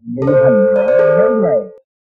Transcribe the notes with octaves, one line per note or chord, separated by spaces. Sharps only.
A4
C5
D5
C5
A4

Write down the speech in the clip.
bị hành hạ mấy ngày